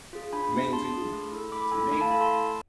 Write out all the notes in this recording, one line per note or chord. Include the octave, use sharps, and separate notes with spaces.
F4 G#4
D4 G#5 B5
F4 G#4
D4 A5 C6
F4 G#4
A3
E4 A4
A3 B5 D6
E4 A4 G#5 B5
A3 G#5 B5
F5 A5
E4 A4 G#5 B5
A5 C6
A3